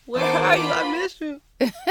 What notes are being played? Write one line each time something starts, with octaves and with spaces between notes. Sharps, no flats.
A#3 B3 G#4 C5 A5 D6
F4 B5